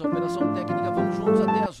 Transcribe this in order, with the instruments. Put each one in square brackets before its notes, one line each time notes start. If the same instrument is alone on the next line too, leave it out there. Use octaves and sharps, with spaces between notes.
[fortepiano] D4
F3 F4
A2 D4
F3 F4
F3 G3 G4
G2 A3 A4
A5